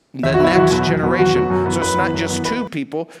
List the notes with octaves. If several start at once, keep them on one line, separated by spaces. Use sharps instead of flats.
E2 E5
F#4
B2 F#3 B3 E4
E2 F#4
B2 F#3 B3
E2
B2 F#3 B3
E2 F#4
B2 F#3 B3
F#2
E3 B3
F#2 B4
E3 B3
F#2
E3 B3
B4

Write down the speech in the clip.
The next generation. So it's not just two people.